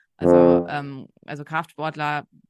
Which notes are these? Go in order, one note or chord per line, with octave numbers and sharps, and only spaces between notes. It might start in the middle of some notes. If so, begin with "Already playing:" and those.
F2